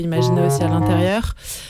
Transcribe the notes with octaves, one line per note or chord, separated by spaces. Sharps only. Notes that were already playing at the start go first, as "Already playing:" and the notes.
B2
C#3
G#2
G#2